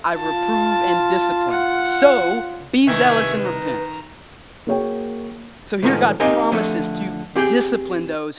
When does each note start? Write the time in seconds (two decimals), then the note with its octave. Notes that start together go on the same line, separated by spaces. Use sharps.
0.17 F4 A5
1.51 F#5
2.87 C2 D#3 B4 E5 G#5 C#6
3.45 A#5
4.67 A#3 F#4 G#4 C#5 G5
5.82 A2 D#3 F3 G#3 B3
6.20 A#3 C4 D#4 G4 A#4 G#5
6.52 D3 F3 A3
7.35 C4 G4 G#4 G5